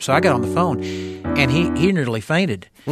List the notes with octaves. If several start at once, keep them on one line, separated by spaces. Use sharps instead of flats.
F#2 F#3 D4
E2 E3 D4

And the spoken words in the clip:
So i got on the phone and he, he nearly fainted.